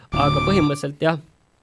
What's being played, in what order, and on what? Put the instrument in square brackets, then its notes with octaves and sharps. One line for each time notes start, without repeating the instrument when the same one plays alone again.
[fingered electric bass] D1 [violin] D6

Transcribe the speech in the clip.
aga põhimõtteliselt jah,